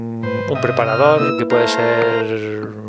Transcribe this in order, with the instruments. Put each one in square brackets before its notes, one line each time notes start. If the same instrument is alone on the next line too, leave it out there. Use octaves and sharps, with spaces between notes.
[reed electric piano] G#2 [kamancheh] B4 [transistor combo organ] C5
[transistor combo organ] C3 D#5 [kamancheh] E5
[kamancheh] F6
[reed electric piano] A#3 E4 B4 [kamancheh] E6
[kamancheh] A3 [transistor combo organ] C5 F5 A#5
[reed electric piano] A#4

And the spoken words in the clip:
un preparador que puede ser,